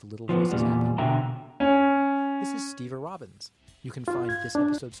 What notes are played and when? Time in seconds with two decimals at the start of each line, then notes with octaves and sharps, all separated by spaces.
0.29 F3 B3
0.51 E2 A#2 G3
0.98 B2 D3 E5 G5 A#5
1.60 C#4
4.08 F4
4.29 G#6
4.55 D4